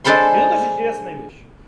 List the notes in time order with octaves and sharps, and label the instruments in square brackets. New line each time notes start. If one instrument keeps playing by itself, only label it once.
[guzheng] G#3 D4 A4 C5 B5 C6